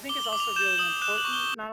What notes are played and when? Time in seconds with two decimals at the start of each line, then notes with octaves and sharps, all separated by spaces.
0.09 D6 G7
0.24 F#7
0.33 D6
0.40 F7
0.56 G6 E7
0.67 E7
0.78 D#6 F#7
1.02 F#6 E7
1.18 F#7
1.25 C#6
1.33 G7